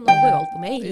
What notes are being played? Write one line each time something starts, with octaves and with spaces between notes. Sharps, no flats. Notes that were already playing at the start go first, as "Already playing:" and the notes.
G5